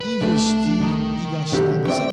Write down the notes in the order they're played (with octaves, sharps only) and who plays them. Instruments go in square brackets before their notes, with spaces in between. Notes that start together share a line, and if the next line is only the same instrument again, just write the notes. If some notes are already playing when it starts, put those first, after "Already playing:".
[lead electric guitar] B4
[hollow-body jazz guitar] C2 A3 [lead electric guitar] D4
[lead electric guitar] D#3
[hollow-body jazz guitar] B1 D3 G4
[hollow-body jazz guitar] C4 D5 E5 [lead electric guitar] G5